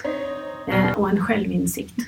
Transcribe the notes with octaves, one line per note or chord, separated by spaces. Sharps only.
C4 D#4 C#5
B2 G3 F6 C7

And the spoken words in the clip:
Eh, och en självinsikt.